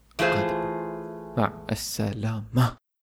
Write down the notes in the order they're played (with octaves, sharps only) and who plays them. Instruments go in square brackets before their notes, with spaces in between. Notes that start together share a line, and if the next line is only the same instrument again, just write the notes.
[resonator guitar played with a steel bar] E3 A3 F4 G#4 C5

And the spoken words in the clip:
القادمة. مع السلامة.